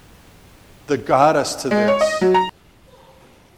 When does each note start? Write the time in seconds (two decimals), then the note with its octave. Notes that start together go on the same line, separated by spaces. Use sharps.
1.71 G#3
1.88 C#5
2.01 D#5
2.21 F#3
2.34 A#5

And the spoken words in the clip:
that got us to this.